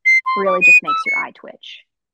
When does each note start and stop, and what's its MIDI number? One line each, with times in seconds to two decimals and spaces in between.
0.06 0.18 96
0.26 0.42 84
0.46 0.57 86
0.61 0.78 99
0.88 1.02 88
1.06 1.21 97